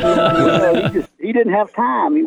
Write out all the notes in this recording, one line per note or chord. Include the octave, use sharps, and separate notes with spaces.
F3 E5
E5
E3